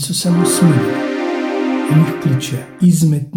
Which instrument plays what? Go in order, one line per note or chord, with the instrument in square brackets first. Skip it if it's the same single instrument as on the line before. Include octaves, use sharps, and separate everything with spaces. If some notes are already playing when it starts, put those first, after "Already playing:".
[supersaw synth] C4 D4 D#4 F4 G4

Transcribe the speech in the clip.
so se mu smilili. In jih kliče izmed